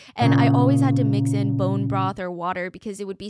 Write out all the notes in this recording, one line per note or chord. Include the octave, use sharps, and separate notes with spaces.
A#2 C#3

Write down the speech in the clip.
And I always had to mix in bone broth or water because it would be